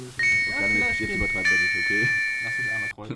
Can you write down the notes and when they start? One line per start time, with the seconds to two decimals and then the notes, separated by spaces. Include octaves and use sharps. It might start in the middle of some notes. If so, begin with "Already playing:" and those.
0.19 A#6 C#7
1.45 A6 D7